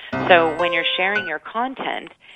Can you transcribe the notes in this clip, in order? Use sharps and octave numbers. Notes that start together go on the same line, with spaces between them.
C2
C5
F#6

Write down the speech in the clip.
So when you're sharing your content